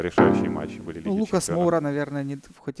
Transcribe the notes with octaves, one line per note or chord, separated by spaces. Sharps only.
C2 G2 A#2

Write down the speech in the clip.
решающие матчи были Лиги Ну, Лукас Моура, наверное, не, хоть